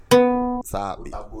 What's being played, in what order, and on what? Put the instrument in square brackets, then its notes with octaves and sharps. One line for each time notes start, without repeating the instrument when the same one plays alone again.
[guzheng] B3